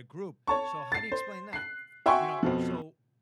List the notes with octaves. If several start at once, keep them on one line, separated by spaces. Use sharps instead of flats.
C#5 A5 C#6
A6 C7
C5
F#6 C7
F#4 E5 G5 G#5 C6 C#6
F2 B2 F3